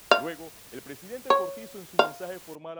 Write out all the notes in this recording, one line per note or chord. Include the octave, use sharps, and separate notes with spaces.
F5
C#5
F5